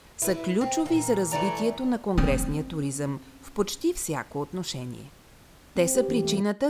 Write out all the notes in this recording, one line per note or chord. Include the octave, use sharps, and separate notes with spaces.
E4 B4
C4
A#2 E3
E3 A3 D5 A#5
C4 C#4
C4
G4
E3
A3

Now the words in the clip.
са ключови за развитието на конгресния туризъм в почти всяко отношение. Те са причината